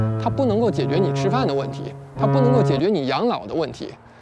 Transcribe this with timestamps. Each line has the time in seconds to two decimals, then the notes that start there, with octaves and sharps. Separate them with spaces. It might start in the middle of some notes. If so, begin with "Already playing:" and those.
Already playing: A2
0.62 C#3
2.18 C#3